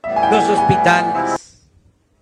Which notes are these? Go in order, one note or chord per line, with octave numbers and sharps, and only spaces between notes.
A2 E3 G3 B3 E5
G#5
G5
F#5
G#5
C3 F3 G#3 C4 E4